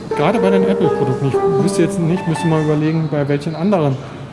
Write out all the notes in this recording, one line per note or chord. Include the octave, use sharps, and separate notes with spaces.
A4
A#4
G3
G#4
G4
G3
A5
A5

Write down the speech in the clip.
gerade bei den Apple-Produkten. Ich wüsste jetzt nicht, müsste mal überlegen, bei welchen anderen